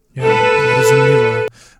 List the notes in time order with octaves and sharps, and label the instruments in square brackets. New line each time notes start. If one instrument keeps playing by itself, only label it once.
[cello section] A4 B4